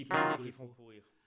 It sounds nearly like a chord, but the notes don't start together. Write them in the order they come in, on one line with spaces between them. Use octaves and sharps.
F#3 D#3 F4